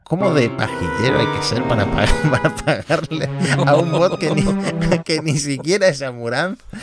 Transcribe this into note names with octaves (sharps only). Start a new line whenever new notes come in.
C3 C#4 E4 F4 C#6 C7
E2 C4 A#4 B4
D3 D#4 G#4 D6
E2 A2 C3 A#3 C4 D#4
G#4 B4 A#5
C#3
D#6
G3
E3